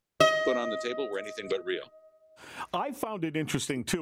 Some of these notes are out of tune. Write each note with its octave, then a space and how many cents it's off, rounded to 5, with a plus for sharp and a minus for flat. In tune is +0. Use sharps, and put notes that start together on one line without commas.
D#5 +20